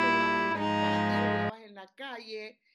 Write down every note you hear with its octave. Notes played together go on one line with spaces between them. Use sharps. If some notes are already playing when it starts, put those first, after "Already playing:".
Already playing: A#2 G3 E4
G#2 F3 G#3 D#4